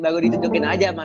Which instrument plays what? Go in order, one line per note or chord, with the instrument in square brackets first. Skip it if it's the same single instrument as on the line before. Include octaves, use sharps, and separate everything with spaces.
[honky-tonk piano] A#2
G3
A#3
A3
G2